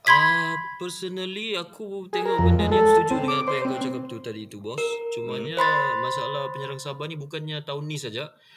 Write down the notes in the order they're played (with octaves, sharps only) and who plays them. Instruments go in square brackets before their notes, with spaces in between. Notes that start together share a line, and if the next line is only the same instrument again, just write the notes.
[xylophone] B5 C6 G#6 B6
[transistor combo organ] G#4
A#4
F2
G#3
A4
C4
D6
C5
C4
[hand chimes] A#4
C5 B5 C6 A6